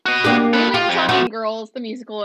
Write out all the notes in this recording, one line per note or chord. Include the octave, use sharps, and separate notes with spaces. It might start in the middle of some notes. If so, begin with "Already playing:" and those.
F#4 D#5
A#3 D4 G4
A4 B4
F4 G4
F2
F3 A3 F#4